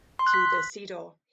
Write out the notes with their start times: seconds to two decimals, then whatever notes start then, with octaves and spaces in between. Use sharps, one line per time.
0.19 C6
0.27 F#6
0.34 B6